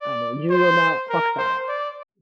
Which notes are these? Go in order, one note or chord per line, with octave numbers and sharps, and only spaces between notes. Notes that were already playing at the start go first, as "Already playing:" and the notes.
Already playing: D5
C5
A#4
C5
D5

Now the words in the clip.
あの、重要なファクターは。